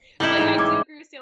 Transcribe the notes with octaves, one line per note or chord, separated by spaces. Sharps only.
A2 G3 D#4 E4
G#2 E3 G5
C4 C#4 G5 D6 G#6